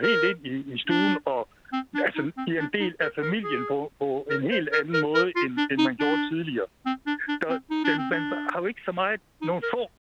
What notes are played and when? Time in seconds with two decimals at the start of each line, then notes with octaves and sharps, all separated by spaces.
0.03 A#4
0.88 D4
1.73 C4
1.95 D4
2.16 D#4
2.38 C4
2.59 D4
2.80 D#4
3.01 A#4
3.23 A#4
3.44 G#4
4.30 A#4
4.51 C5
4.72 A#4
4.94 A#4
5.15 A#4
5.36 F4
5.58 D4
5.79 D#4
6.00 D4
6.86 C4
7.07 D4
7.28 D4
7.50 C4
7.71 D#4
7.85 D4
7.98 C4
8.12 D4
9.42 D#4
9.63 A#4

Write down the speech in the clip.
helt ind i, i stuen og altså, i en del af familien på, på en helt anden måde, end, end man gjorde tidligere. Der, den, man har jo ikke så meget... Nogle få